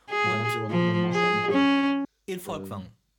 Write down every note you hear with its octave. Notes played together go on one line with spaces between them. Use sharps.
G#4
F3
G#4
C#4